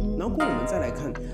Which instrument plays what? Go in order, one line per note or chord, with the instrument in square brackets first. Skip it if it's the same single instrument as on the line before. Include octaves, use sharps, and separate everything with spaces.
[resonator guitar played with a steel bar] G#2 G3 G#3 [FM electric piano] D#5 [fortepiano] F5